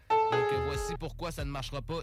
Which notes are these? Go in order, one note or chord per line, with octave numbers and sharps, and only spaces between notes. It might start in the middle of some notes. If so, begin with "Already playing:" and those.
A4 A5
G#4 G#5